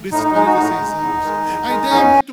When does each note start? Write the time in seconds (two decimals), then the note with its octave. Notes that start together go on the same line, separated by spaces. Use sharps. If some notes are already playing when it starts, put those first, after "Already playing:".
0.11 A2 D#4
0.23 D#4
0.34 G#3 D#4
0.46 D#4 F#4
0.56 A2 D#4
0.79 G#3
1.01 E2
1.23 D#3 G#3
1.46 E2
1.68 D#3 G#3
1.90 E2 C#4